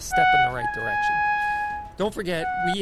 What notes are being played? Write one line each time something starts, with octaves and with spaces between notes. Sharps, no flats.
F#5
G#5
F#5